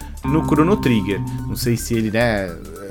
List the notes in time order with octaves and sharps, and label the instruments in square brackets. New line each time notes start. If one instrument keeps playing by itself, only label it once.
[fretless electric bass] C#2 [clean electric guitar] C3
[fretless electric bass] G3
B2
B2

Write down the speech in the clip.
no Chrono Trigger. Não sei se ele, né,